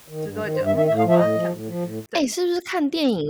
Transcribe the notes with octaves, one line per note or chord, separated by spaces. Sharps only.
D#3
G2
D#3
G2 C5
E5
D#3
E5
A2 E5
F5
F3
E5
A2 D#5
F3
A2
F3
A2